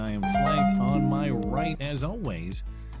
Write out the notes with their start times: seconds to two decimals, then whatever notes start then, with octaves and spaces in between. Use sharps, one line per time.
0.23 G3 G5
0.34 F5
0.46 D#5
0.58 G3 F5
0.95 D#4
1.31 A#4
1.57 F5